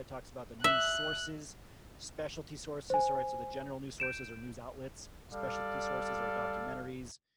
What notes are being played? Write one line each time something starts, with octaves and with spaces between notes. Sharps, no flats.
E5 F#6
C5 G#5
G6 D7 E7
G3 A4 D5 F5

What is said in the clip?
It talks about the news sources specialty sources, all right, so the general news sources or news outlets, specialty sources are documentaries,